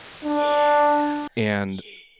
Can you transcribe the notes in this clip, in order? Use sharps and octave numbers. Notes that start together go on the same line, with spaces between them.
D4